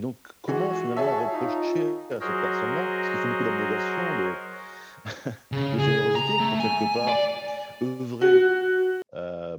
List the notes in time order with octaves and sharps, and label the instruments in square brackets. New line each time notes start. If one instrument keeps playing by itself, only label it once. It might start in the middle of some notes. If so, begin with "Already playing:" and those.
[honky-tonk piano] E3 G#3 [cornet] F#4
[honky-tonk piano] G#4 C#5 E5 [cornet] A5
[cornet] D#4 [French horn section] F4
[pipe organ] F#3 F#4 G#4 A#4 C5 D#5
[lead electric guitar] C#3
G#4
A#5
A3
G#5
D5
[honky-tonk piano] F#4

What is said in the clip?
donc, comment finalement reprocher à cette personne-là Parce qu'il faut beaucoup d'abnégation, de, générosité pour quelque part œuvrer euh,